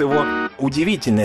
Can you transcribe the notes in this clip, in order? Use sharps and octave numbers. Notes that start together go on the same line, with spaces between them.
A#3 D#4 F#4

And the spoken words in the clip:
его удивительный.